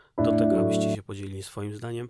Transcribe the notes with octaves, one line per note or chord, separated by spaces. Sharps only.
A2 D4 E4
F#3 A3